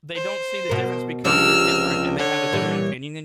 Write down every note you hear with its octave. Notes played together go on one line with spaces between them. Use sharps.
C5
B2 A#4
C#2 C3 F3 D4 E6 F6
D3 C#5
A#2 E3 G3